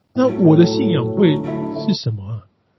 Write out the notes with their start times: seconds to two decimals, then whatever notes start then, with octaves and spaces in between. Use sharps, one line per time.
0.15 A2
0.29 F#3 A3
0.44 A2
0.59 F#3 A3
0.73 A2
0.88 F#3 A3
1.03 A2
1.17 F#3 A3
1.32 D3
1.46 A3 E4
1.61 D3
1.75 A3 E4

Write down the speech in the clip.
那我的信仰会是什么啊？